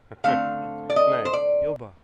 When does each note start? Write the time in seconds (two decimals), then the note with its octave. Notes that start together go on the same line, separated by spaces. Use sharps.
0.24 D3 A3 C4 F5
0.90 D5
0.96 D#5
1.25 C5
1.33 D5